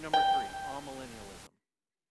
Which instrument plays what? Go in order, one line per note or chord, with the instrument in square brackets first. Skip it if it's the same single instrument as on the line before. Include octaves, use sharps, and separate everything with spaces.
[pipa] G5